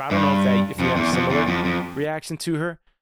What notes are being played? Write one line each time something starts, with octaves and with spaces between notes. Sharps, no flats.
G2
F2
E2
F2
E2
F2
F2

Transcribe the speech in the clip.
I don't know if that if you had a similar reaction to her,